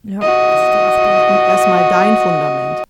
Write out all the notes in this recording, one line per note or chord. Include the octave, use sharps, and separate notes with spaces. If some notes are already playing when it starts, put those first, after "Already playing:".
F#4 D#5